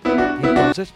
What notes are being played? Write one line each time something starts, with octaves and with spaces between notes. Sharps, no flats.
B3 E4
D4 F#4
B3 E4
D4 F#4